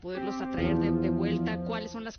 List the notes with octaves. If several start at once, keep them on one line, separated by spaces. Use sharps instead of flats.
C4 G4
E2 F3